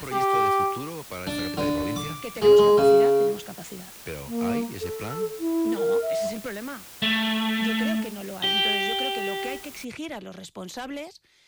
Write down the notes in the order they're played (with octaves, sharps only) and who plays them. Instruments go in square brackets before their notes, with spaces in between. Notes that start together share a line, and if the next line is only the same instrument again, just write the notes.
[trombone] G4
[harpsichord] D4
D3
D6
G#3
G#3
C#3
[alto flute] A#3
A4
E4
A#4
E5
[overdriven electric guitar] A3
G4